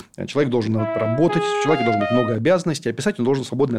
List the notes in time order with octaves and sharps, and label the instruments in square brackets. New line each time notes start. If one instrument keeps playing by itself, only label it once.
[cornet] E4
G#4
F5
D#5